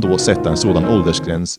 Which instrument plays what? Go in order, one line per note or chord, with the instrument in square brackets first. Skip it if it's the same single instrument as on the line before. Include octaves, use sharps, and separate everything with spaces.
[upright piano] F1 [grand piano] F#4
[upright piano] D#2 [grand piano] F4
[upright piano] G#2 [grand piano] F4
[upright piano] F3 [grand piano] D#4
[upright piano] D#2 [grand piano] C#4
[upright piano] C#3 [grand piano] C4
[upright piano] F2
D#3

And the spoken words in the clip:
då sätta en sådan åldersgräns